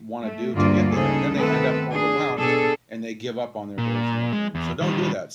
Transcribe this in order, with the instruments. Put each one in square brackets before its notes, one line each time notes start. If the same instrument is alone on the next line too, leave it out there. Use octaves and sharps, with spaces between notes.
[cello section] A3
D2 G2 A#3 F4 D5
C#3 D#4 G#4 A4
D#3 A3 B3 C4 A4 B4
D4 G#4
B2 D4 G#4 A4
[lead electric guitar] A#2
G#3
E2
D#3 G3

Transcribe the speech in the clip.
want to do to get there, and then they end up overwhelmed and they give up on their goals and their dreams. So don't do that.